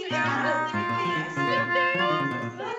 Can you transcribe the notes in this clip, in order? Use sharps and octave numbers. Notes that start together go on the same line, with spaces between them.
B2 D#4
A#2 C#4
B2 C#4
D#4
G#2 F4
A#2
F3
D#3
C#3 F4
B2
A#2
F4
F3
F#3 F4
D#3
C#3
B2
A#2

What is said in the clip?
cara, você me conhece? Meu Deus do céu! Ai,